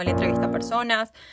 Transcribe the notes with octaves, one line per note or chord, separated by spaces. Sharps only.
A#1 A#2 A#3 C#4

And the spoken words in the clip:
Él entrevista a personas